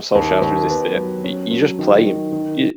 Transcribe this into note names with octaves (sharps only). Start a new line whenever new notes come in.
D#2
D#2
B3
F#3
C#4
F#3
D#3
D#3
D#3